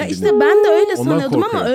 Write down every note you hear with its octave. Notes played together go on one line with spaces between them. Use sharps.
G#4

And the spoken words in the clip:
Ya işte ben de öyle Ondan sanıyordum ama korkuyorum.